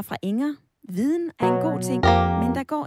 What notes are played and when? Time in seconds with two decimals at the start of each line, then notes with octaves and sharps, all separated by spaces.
1.42 B2 F#3
2.03 F2 A#3 G4 A#4